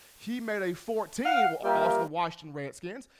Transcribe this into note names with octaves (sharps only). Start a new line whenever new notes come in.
F5 F#5
G3 A#3 F4 G4 A#4 E5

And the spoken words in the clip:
He made a 14, well, also the Washington Redskins.